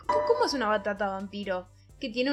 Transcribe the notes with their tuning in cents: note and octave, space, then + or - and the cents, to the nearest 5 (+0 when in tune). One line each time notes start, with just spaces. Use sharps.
D5 +30 B5 +0